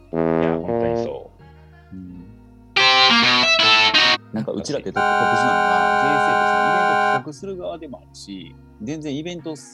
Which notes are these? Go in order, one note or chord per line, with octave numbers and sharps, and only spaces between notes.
E2
A#2
G4 C5
A#3
B2
E5
E4 A4
D#4 F#4
G#3 F#5 G5 F6